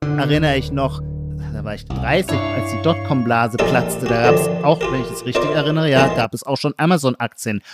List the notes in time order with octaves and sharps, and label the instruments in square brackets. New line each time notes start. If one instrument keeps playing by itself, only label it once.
[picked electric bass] D3
D1
C2
[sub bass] G2 [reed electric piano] D4 E4 [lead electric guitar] C#5 F5 [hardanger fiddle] C#6
[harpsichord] A#1 G3 D#4 A4 A#4 A#5
F#4 G4
D3 D#3 F3 D4
F4 G4 A#4
D#4 F4 A#4 C5 D5
B1 E3 A#4 D#5 A5 C6